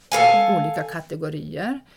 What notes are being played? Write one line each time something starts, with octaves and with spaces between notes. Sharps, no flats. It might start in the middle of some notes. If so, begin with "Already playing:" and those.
A4 A#4 F5 G#5